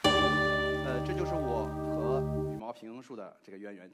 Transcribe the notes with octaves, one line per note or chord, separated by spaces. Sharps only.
D2 D#4 G4 D5